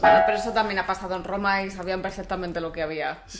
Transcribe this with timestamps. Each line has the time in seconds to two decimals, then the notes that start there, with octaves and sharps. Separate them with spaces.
0.03 E5 F#5 G#5 A#5